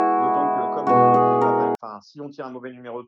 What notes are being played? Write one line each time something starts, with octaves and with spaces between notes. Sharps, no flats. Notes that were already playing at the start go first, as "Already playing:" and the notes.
Already playing: B2 G#3 E4 F#4 G#4
B2 G#3 F#4
G#4
A#4